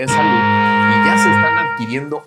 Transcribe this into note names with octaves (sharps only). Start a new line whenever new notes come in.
C2 G#2 A#4